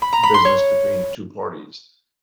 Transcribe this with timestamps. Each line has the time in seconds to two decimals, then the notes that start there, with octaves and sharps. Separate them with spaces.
0.02 B5
0.13 A#5
0.23 B5
0.34 C6
0.45 C#5